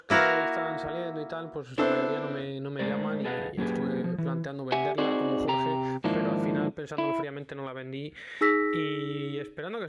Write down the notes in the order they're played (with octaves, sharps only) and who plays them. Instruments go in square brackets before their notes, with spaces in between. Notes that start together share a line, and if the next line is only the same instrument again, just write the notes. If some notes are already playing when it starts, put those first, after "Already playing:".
[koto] A#3 E4 F#4 A#4 F5
[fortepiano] B3 C4 D4 E4 A4 C5
[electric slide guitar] G#3 A3 A#4 C5 D5
G#4 A4 B4 D#5 F5 F#5
F#3 A#3 C#4 G4 G#4 B4
F3
E3
G4 E5 F#5 G#5
C4 D#4 F#4 G#4 D5
C3 G4 A#5
G#2 D#3 F3 A#3 D4 E4
E4
[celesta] D#4 G#4 E6 A#6 B6